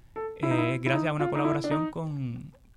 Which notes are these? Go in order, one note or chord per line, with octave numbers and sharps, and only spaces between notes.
A4
E4
D#4
E4
E4
D#4
F4
D#4
E4
D4
D#4